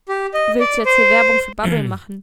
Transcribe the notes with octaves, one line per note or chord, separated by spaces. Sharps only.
G4
D#5
D5
C5